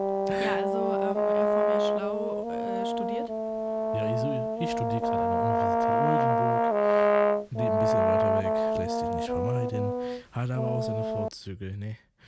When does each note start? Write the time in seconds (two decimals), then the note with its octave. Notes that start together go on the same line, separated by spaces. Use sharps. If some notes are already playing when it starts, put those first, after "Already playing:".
Already playing: G3
1.15 G#3
2.01 G#3
2.43 A#3
3.29 A3
4.57 A#3
5.01 A#3
6.72 G#3
7.57 A3
8.43 A3
8.86 A#3
9.28 B3
9.72 B3
10.57 A3